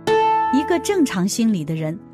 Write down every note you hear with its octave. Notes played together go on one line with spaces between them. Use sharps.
A4